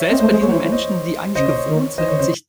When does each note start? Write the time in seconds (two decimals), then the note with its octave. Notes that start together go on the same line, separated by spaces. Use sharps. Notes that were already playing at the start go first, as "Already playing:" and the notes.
Already playing: C#5 E5
0.10 C4 C5 D#5
0.20 A3 C5
0.30 G#3 C5
0.41 G#3 C#5
0.47 F#3
0.51 E3 C5
0.62 E3
0.72 C5 D#5
1.35 C#3 C5 D#5
1.46 C#5
1.56 C#5
1.67 D#3
1.98 E3 C5 D#5
2.08 D#3 C#5
2.18 C#3 C5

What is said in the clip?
selbst bei diesen Menschen, die eigentlich gewohnt sind, sich